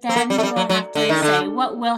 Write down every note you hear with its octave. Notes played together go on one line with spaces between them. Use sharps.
C4
A#3
G3
A3
G3
F#3
F#3
D3
D#3
D3